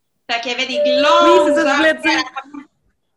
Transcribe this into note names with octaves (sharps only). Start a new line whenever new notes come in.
D5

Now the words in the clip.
Fait qu'il y avait des longues Oui, c'est ça que je dire.